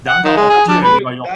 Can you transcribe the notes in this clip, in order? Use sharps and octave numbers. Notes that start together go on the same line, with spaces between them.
F#5
D#3
G#3
G#4
D4
B4